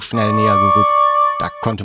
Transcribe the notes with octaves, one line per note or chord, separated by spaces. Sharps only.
D5 C#6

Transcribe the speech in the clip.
schnell näher gerückt, da konnte